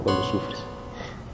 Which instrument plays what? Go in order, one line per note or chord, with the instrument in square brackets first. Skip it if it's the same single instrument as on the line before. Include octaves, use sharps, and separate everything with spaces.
[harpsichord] B3 C#5 F#5 C6